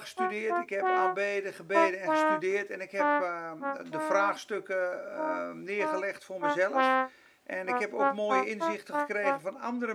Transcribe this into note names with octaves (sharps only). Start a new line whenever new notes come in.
F#4
F4
F#4
E4
D#4
D4
C#4
D#4
D#4
D#4
D4
C4
B3
C#4
C4
E4
D4
C#4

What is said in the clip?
gestudeerd. Ik heb aanbeden, gebeden en gestudeerd. En ik heb uh, de vraagstukken uh, neergelegd voor mezelf. En ik heb ook mooie inzichten gekregen van andere